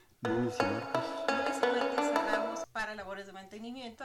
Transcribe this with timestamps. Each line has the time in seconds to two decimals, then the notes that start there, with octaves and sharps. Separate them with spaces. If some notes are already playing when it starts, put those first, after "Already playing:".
0.25 B3
0.60 C#4
0.94 E4
1.28 C#4
1.46 C#4
1.63 B3
1.81 C#4
1.98 D4
2.16 E4
2.33 E4